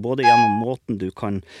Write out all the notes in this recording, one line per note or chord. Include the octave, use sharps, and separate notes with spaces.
G#5